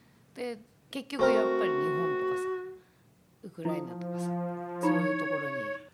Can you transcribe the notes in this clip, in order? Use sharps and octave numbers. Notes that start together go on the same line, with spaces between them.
A3 C4 F#4 A#4
F3 E4 D#6
D#4 E4 C#5 B5